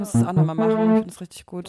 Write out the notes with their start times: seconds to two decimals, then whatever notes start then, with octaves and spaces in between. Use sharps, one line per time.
0.14 A#2
0.36 D#3
0.58 A3